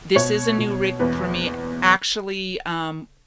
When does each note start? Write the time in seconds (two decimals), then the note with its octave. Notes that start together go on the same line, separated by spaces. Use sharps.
0.15 B2 C#5
0.58 B2
0.99 E2 B4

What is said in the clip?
This is a new rig for me. Actually, um,